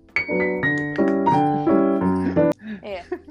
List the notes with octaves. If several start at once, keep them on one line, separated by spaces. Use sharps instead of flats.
C#7
F#3 B3 D4
B6
D3 A#6
G3 C#4 E4
A#5
D3 G5
G3 C#4 E4
F#2
E3 B3 D4